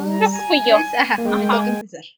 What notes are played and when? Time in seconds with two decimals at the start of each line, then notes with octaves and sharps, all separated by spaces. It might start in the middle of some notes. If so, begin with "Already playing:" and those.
Already playing: G3
0.09 A#5
0.32 G#5
1.18 A#3
1.25 G#3 G5
1.47 G#5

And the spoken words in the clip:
Creo que fui yo. Ajá, me toca empezar.